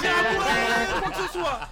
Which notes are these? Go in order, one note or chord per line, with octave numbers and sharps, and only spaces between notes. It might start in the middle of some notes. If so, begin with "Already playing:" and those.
A3
A#3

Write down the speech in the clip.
dire à moi euh, quoi que ce soit.